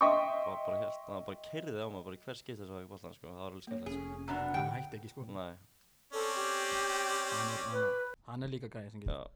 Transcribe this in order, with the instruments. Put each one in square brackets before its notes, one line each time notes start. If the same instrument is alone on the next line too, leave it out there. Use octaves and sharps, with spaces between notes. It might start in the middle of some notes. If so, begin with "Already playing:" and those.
[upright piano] D#5 E5 G5 C6 C#6
[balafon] A#3 C#5
[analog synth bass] F1 [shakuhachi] C#4 [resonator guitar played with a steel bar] G#4
[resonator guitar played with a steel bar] F#2 B2 D4 [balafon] D5 A#5 [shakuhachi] F#5
[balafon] D3 G4 [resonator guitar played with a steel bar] G5
[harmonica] C4 C#4 D5 [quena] A4
[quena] G4
B4